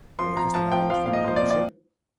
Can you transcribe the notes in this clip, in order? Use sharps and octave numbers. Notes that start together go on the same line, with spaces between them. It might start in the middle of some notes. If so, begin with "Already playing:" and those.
F3 C6
F3 A#5
F3 A5
F3 G5
F3 F5
A#2 F5
D#5
F3 C5
D5
A#2
D5